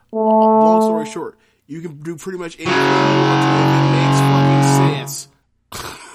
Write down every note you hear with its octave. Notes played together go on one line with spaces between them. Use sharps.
A3
C#3 F#3